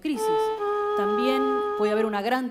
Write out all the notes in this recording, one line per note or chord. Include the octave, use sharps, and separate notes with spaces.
A4
G#4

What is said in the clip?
crisis. También puede haber una gran